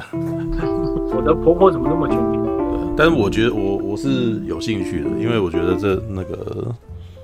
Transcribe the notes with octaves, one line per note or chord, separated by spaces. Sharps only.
F2 C3 E3 E4
E4 G4
A#2 A3 F4 A4
E4
D4 F4
A#2 A3 E4 G4
G4
D4 F4
G2 F3 A3
E4
A2 E3 G3
E4
D4 F4
G2 F3 A3 E4 G4
E4 G4
D4 F4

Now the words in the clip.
我的婆婆怎么这么圈圈？对，但是我觉得我我是有兴趣的，因为我觉得这那个，